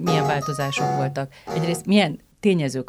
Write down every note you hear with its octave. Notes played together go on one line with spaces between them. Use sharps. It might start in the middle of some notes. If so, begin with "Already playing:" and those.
D#2 C#3 F#3 A#3 C#4 D#5
E5
D#5
C#5
C#2 B2 F#3 B3
D#2 D#3 F#3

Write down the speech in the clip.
milyen változások voltak. Egyrészt milyen tényezők